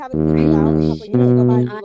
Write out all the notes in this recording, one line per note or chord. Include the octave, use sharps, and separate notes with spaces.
D#2
B2